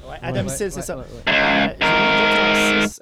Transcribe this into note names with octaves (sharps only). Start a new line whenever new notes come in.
C#2 F#2
G#2 A#4